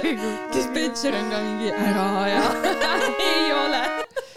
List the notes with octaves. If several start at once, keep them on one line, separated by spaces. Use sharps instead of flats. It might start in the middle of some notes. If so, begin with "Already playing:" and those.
Already playing: F#4
D#4
A#3
A#3
F#4
D#4
G#4
D#4
A#3
C#5
G#4
D#4
F#5
D#5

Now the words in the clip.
siis Petser on ka mingi ära aja ei ole